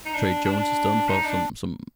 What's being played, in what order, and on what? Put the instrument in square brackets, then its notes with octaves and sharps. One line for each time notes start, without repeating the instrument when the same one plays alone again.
[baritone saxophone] D#4
D4
D4
D#4
D4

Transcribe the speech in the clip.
Trey Jones i stedet for, som, som